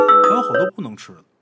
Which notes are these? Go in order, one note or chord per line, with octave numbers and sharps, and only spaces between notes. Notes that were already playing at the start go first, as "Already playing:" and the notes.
Already playing: D#4 G#4 B4
E6
D#6
C#5